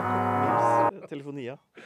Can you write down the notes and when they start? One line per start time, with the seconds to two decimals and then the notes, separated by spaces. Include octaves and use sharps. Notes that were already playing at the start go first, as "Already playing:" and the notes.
Already playing: G#2 F#3 B3
0.45 A#2 G#3 D#4